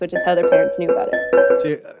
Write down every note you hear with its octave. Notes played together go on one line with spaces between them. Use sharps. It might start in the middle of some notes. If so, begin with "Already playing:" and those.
D#5
B4
C#5
B4
D#5
B4
C#5
B4